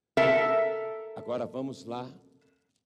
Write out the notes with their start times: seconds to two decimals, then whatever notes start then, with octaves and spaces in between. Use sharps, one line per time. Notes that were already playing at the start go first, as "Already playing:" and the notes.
0.17 A4 A#4 E5